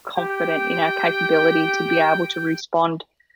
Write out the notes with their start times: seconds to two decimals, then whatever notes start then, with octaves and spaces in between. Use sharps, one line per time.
0.17 G4 G5